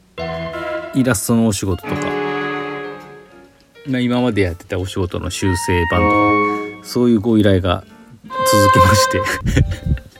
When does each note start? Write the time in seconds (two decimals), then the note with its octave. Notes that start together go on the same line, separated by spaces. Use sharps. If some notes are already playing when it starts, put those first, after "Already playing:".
0.18 E2 B4 E5 F#5 C6
0.53 E4 F4 D#5
1.84 D3 F#3 G#4
5.42 A#5
5.92 G#2 C#6
8.35 C5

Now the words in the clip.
イラストのお仕事とか、まあ、今までやってたお仕事の修正版とかねそういうご依頼が続けまして。